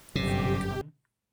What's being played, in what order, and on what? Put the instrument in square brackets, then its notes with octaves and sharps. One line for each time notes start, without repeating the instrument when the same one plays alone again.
[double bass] G1 [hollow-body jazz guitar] F#2 [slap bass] C3 [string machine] G4